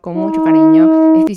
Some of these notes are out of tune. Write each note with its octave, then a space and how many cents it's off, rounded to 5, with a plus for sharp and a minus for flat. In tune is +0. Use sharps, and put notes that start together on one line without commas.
D#4 +40